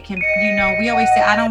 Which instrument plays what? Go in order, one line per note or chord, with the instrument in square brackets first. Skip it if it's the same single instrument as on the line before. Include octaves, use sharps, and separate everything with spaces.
[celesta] D#7
[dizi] D#5 [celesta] C#7
[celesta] C#7
D#7
C#7
C#7
[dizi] D#5 [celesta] D#7
[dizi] F#5
D#5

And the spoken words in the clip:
can you know we always say i don't